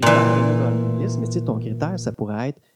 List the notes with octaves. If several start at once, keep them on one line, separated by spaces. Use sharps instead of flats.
A#2 E3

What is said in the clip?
critère, là, moi j'en ai une liste, mais tu sais, ton critère, ça pourrait être